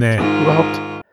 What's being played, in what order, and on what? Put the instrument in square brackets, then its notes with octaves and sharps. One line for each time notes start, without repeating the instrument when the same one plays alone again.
[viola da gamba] G#2 D#3 F4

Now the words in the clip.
Nee. Überhaupt.